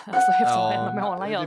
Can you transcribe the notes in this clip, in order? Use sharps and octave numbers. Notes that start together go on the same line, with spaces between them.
F#5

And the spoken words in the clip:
Alltså efter Ja, varenda mål han gör.